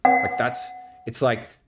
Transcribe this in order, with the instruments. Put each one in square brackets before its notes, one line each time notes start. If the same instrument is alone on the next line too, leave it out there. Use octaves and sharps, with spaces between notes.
[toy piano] F#5